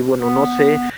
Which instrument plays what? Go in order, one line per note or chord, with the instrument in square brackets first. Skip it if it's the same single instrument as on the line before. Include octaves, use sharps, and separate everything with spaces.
[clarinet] B3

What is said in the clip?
bueno no sé